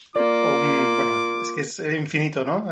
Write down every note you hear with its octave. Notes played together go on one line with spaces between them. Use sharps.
A#3 F4 D5 D6